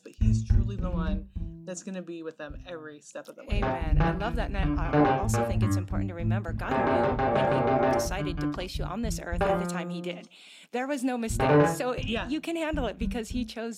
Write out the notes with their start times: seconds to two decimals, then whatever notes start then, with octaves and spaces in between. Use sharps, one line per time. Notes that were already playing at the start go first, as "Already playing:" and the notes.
0.21 A2
0.50 A#2
0.78 E3
0.92 F3
1.07 G3
1.36 E3
2.49 C3
3.51 A#2
3.62 C3
3.81 D3
3.92 D3
4.00 E3
4.13 F3
4.20 E3
4.33 D3
4.48 C3
4.58 E3
4.62 D3
4.76 D3
4.85 C3
4.93 D3
4.99 A#2
5.04 C3
5.22 A2
5.33 A#2
5.51 A2
5.62 G2
5.90 G2
6.19 A2
6.48 A#2
6.55 C3
6.63 A#2
6.71 C3
6.79 A#2
6.87 C3
6.95 A#2
7.03 C3
7.11 A#2
7.18 C3
7.27 A#2
7.35 C3
7.43 A#2
7.51 C3
7.60 A#2
7.67 C3
7.75 A#2
7.82 C3
7.91 A#2
8.05 E3
8.18 D3
8.29 E3
8.37 D3
8.56 C3
8.74 D3
9.04 E3
9.32 F3
9.41 G3
9.49 F3
11.29 A#2
11.39 C3
11.49 D3
11.60 E3
11.98 C3
12.15 E3
12.73 E3
13.01 G3
13.30 A3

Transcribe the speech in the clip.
but he's truly the mm-hmm. one that's going to be with them every step of the way. Amen. I love that. And I also think it's important to remember God knew when He decided to place you on this earth at the time He did. There was no mistake. So yeah. you can handle it because He chose